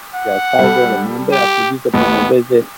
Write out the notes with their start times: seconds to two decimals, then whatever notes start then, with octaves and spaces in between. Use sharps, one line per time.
0.14 F#5
0.59 G3 A4
1.32 G4
1.94 A1 D#2 B3